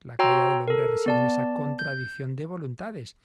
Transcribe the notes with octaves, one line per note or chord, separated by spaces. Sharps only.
F#4 C#5 G5 A#5 C6 E6
A4 A#4
B3 D5 A5
G6